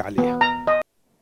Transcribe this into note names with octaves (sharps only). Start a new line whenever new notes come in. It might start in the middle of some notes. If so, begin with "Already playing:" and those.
B3
A#5
D#5